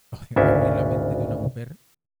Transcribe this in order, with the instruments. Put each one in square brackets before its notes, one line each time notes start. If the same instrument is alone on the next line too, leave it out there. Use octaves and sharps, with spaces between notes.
[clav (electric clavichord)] G#1 D2 C#3 C#4 D4 E5